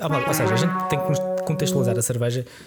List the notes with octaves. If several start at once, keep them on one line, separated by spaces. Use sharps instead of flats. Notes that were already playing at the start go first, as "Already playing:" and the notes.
C#4
D#3
F#3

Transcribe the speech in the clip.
ah, ou seja, a gente tem que contextualizar a cerveja